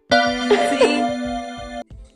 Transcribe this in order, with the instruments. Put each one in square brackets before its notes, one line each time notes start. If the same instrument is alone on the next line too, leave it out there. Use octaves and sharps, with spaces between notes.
[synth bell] B3 D5 F5 G7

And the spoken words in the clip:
Sí.